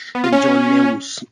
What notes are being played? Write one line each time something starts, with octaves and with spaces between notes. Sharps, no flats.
B3
F4
C#4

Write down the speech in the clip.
and John Nelms.